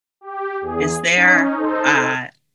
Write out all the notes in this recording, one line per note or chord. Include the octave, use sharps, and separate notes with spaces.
G4
E2 G#4
C#4 D#4
D#4 A4 C5